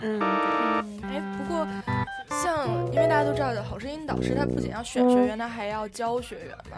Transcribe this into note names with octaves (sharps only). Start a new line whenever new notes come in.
D#4 E4 A4 A#4 D5 F5
G3
G2 B2 A5 B5
G5
D4 C5 A5
B1 B2 F4 D#5
G#4 E5 E7
B1
B3